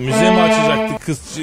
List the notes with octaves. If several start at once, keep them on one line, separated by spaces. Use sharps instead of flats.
A3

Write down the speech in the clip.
Müze mi açacaktı kız